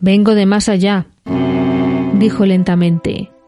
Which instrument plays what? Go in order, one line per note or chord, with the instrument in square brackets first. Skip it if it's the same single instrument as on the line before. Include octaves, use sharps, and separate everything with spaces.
[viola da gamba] F#2 C3